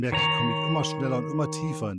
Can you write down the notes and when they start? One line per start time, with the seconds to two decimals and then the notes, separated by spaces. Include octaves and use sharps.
0.12 D#3 C#5 A#5